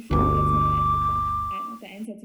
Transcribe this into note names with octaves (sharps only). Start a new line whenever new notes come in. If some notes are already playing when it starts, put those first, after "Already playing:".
G1 D2 D6